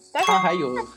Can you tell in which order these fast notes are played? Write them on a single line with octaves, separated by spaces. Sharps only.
E7 C#6 C7 D#6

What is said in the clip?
他还有